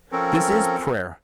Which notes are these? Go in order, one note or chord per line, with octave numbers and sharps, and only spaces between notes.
F3 C4 C#4 A4 A#4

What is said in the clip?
This is prayer.